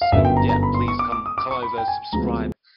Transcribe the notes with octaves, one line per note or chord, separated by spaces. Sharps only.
F5
G1 F#2 D3 E5
G5
A#5
A#5
B5
C6
C#6
D6
D6
D#6
D6
C#6
B5
G5
G#5
D2 C3 F3 G#3 B3 A#5